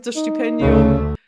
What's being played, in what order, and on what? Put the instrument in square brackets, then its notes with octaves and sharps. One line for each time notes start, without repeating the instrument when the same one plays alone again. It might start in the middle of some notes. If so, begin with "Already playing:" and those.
[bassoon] D#4
[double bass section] D2 A3 [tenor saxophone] C#3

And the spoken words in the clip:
das Stipendium